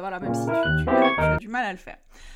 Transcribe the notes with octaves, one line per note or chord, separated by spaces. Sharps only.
A#2 C#3
E4 A#4
D#2 F#6
B3 C4 E4 G4
C#6 G#6
D#2 D#4 A#4